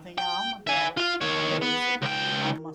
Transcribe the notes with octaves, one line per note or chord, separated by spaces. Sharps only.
G5
E5 G#5
F4 F5
D#3 C#5
B3
C#2 G5